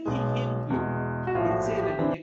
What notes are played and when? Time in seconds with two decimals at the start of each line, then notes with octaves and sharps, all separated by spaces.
0.06 B1 B2 G#3
0.70 E2 B2 G#3
1.27 F#4
1.35 A#1 A2 F3 F4
1.51 F#4
1.66 G4
1.83 G4
1.99 E3 C4 D4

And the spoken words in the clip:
mi ejemplo, acuérdese de la niña